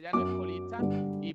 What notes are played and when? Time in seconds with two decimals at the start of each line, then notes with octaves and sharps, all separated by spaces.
0.13 F#2 F#3 D6
0.79 G2 D3 G3